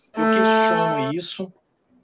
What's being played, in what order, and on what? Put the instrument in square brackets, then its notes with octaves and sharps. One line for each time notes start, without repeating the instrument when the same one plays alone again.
[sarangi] A3